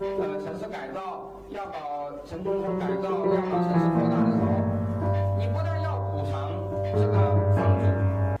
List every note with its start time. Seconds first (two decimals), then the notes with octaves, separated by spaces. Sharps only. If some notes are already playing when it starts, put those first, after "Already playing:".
Already playing: G3
0.18 G3
2.45 G3
2.67 F#3
2.80 F#3
2.89 G3
3.10 G3
3.24 G3
3.31 F#3
3.53 F3
3.74 E3
3.95 A#2
4.17 A2
4.38 G2
5.02 G2
6.72 G2
6.93 G#2
7.14 G2
7.36 G2
7.57 F#2